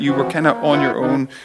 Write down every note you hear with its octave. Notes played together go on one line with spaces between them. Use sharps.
E3 F3 C4 F#4
A#3
E4 F4 B4 F#5
D#3 D4 D#4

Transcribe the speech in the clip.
You were kind of on your own,